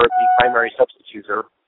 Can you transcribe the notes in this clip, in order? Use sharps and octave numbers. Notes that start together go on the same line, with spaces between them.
F#5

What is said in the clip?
the primary substance user.